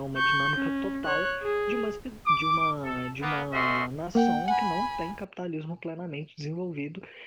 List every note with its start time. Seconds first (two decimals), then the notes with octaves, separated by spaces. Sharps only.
0.17 C#6 G6
0.56 C#4
1.05 C#5 F#6
1.42 G#4
2.27 D6
2.84 A4
3.22 A#3 B3
3.53 A3 C#4 F#4 D#5 E5 C6
4.15 A#3 F#5 G5
4.48 F#5 G#5 B5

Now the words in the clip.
Uma dinâmica total de uma, de uma, de uma nação que não tem capitalismo plenamente desenvolvido